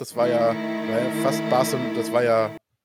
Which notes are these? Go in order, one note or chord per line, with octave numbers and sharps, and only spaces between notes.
D#3 A3 E4